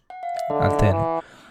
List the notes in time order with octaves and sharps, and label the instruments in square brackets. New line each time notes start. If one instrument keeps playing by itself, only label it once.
[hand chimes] F#5
F5
E5
[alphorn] D3 [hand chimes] D#5
[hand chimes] E5
[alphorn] E3
[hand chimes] F#5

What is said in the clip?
אל תהנו.